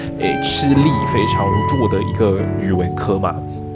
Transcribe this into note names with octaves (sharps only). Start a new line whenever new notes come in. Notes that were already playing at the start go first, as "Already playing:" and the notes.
G5
F2 A2 C#3 B5
F#3 E4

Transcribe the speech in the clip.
诶吃力、非常弱的一个语文科嘛。